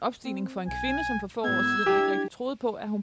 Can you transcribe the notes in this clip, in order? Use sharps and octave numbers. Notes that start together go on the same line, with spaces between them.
C4
B1 G#5
A2 G#3 B3 E6 G#6
D4 E4 G4